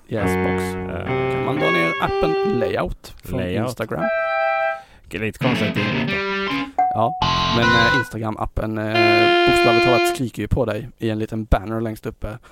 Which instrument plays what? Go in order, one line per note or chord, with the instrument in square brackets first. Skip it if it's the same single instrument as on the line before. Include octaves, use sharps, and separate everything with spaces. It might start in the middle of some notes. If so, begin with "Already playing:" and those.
[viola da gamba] F#2
C3
C#5
G4
[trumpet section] E5 G5
[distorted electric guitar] D#2 C#3
F2 A3
B1 C5
D#2 C3
G3
C#4 C6
[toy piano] F#5
[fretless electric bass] F1 [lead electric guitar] F3 A3 [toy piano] A5
[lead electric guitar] C4 [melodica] B4
[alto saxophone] F4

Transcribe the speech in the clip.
Yesbox. Eh, Kan man dra ner appen Layout från Layout. Instagram. Lite konstigt att det är inbyggt då. Ja, men eh, Instagram-appen eh, bokstavligt talat skriker ju på dig i en liten banner längst uppe.